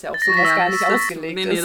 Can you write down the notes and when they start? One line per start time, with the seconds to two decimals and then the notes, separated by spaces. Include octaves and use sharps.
0.14 A6
0.22 A#6
0.29 C#6
0.37 B6
0.45 E6